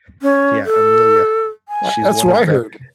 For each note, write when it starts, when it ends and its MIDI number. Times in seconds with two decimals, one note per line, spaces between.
0.22 0.56 61
0.66 1.47 69
1.69 2.37 80